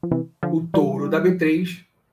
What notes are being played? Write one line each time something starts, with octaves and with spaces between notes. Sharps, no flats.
F3
C3 E3
D3 F3
E3 G3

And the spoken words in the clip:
O touro da B3